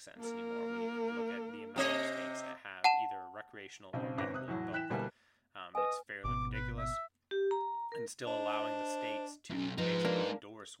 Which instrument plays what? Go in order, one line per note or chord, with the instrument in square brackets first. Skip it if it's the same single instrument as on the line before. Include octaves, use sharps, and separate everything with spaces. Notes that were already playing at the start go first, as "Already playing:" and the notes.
[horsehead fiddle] A#3 A#4
[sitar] C3 C4 D#5
[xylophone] F#5 A5 E7
[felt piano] B1 C#3 C4
G#1 C#4 B4 D6 A#6
C3 D#6 F#6
E2 A2 F#3
E3 G5 F#6 B6 E7
D2 B2 G3 A#3 E4 G#5
[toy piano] B4 G#5 [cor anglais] D#5
[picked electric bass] G#1 B2 [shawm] D6
[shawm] B4
E5
[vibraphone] G4
A#5
A#4
[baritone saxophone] D4 [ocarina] C5 [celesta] D#5
[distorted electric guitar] B1 E2 [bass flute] C#4
[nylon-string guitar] F3 [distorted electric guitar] G#3 D#4 [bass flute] B4
[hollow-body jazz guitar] A#3 D4